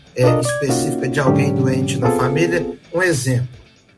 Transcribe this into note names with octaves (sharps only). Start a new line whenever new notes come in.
D4 F4 A4 A#4 D#5
D5 G#6
A#3 C#4 D#4 F4 F#4
G#2 D3 F#3 C#4 G4
B3 C4 F4 G#4 A4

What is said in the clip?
é, específica de alguém doente na família. Um exemplo.